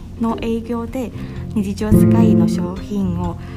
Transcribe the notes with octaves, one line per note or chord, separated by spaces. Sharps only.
A2 F3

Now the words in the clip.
の影響で日常使いの商品を